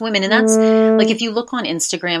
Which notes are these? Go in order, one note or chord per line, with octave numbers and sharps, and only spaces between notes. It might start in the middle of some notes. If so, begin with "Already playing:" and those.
A3